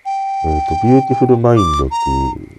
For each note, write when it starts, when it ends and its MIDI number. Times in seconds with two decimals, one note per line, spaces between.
0.06 1.34 79
1.57 1.80 86
1.91 2.31 82